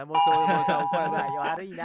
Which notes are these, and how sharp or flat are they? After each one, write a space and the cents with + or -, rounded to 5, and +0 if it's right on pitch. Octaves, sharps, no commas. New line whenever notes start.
G#5 -40 B5 -20